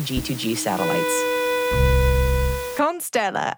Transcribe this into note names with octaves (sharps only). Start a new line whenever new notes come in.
D#4
B4
D1 C2